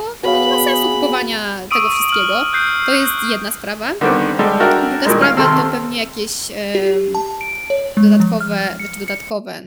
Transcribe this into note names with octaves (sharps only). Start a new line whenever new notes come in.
B3 F#4 G#4 C#5 F5 B5
C#6 D#6 E6 D7 D#7
F6 F#7
F#6 G6 C7
F6 G6 C7
D3 D#3 G3 B3 C4
G3 G#3 G4 A4
D4 F#4 A#4 E5 G5
A#2 D#3 G3 G#3
F5 F6
D#2 C3 C4 A4 C6
G4
A5
D7
C#5
G#3
F3
F6
C#7
C#7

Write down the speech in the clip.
chyba nie ma sensu kupowania tego wszystkiego. To jest jedna sprawa. Druga sprawa to pewnie jakieś e, dodatkowe, znaczy dodatkowe,